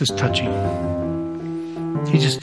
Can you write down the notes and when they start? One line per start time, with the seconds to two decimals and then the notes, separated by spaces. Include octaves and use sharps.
0.09 G2
0.28 F2
0.46 G2
0.64 F2
0.83 F2
1.02 E3
1.40 E3
1.76 E3
1.95 D3
2.13 C3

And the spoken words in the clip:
is touching. He just